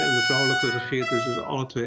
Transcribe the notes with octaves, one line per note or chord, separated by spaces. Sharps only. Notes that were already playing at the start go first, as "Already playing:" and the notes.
Already playing: F#5
B3 F#4
E5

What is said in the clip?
en de vrouwelijke regeerders dus alle twee